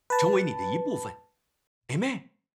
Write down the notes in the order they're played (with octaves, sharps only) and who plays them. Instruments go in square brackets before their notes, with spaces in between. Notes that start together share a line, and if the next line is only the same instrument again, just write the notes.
[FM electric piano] B4 A5